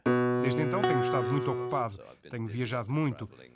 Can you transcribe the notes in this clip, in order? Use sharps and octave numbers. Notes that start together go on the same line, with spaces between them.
B2
F#4